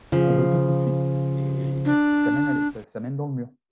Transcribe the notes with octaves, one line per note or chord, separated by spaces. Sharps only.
C#3 F3
D4